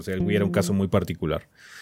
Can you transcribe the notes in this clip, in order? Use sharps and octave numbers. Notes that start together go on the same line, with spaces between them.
F3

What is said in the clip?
O sea, el Wii era un caso muy particular.